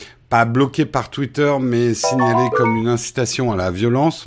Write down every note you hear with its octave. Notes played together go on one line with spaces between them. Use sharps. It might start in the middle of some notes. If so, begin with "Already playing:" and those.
B4 D5 E5 G5 B5
E5 G5 A#5 C#6 A6
E5 F#5 B5 C6
A4 B4 D6 F#6
A#5 C#7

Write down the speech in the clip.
pas bloqué par Twitter, mais signalé comme une incitation à la violence.